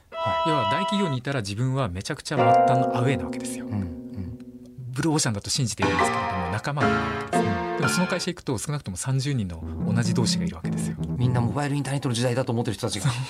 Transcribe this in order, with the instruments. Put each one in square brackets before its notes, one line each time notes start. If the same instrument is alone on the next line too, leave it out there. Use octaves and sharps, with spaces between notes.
[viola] E5 B5
[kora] B2 A#3 C4 F5
[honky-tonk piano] E2 G2 B4 D7
A#1 A#3 G4 C6 D6 B6
A1 A2 C#3 F5 E6 F6
F3 A3 A#3
D2 F6
[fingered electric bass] E2 A#3
C#3 F3
F3 G#3
F#1 E3 A3
D#2 E3
F2 G#2 C3 F3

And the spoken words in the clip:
はい。要は大企業にいたら自分はめちゃくちゃ末端のアウェーなわけですよ。うん、うん。ブルーオーシャンだと信じているんですけれども仲間がいないわけですね、うんでもその会社行くと少なくとも30人の同じ同士がいるわけですよみんなモバイルインターネットの時代だと思ってる人たちが。